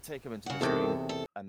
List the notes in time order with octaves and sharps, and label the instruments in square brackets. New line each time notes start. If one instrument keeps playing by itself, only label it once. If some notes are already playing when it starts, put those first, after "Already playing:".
[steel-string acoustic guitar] C#3 F#5
[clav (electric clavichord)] E2 C3 [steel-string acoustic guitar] D#3 A4
[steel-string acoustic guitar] A4